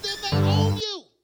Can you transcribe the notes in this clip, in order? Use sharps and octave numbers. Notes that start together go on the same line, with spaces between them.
A6
G2 D3